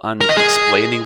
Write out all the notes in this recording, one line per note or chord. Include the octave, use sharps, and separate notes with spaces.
A#4
D#5
G#4